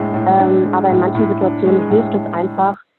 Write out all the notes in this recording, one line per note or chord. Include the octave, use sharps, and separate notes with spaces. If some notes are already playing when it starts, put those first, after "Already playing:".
Already playing: A2 G#3 D4
A2
D4
G#3
A2
A2
D4
G#3
A2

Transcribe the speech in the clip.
Ähm, aber in manchen Situationen hilft es einfach,